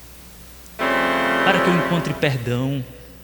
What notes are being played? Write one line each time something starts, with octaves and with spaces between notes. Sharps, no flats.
C#3 F3 G3 A3 C4